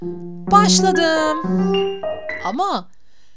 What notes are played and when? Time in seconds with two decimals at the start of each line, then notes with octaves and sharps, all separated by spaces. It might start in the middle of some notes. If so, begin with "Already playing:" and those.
0.02 F3
0.47 F#3
0.78 F#4
0.95 G#6
1.16 C5
1.44 F#3
1.58 G4
1.74 F7
2.03 D#5
2.29 B6